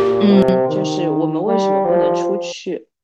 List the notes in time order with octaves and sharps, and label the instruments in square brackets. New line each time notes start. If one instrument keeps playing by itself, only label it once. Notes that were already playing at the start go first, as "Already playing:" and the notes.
Already playing: [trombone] A#2 [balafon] G4
[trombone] C3
D#3
G3
F3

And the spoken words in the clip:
嗯，就是我们为什么不能出去？